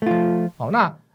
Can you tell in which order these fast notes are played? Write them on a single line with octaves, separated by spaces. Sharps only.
A3 F4 F3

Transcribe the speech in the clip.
好，那。